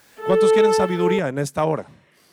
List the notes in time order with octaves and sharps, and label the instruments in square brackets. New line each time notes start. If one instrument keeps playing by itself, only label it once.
[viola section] A4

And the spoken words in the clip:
¿Cuántos quieren sabiduría en esta hora?